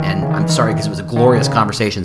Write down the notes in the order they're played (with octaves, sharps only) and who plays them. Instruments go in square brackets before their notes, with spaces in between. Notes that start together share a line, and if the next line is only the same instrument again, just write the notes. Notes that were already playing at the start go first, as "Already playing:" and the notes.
Already playing: [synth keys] D#3 E3
C#3
D#3
E3
D#3
D#3
C#3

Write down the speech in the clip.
And I'm sorry because it was a glorious conversation.